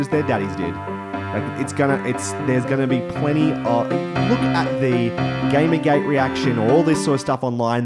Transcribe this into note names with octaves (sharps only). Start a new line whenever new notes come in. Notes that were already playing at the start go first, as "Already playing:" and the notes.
Already playing: G3
G2
D3
G2
G3
G2
D3
G2
G3
G2
D3
C4
F3
C2
C3
C4
F3
C2
C3
C4
F3
C2
C3
D4
G3
F2
D#3
D4
G3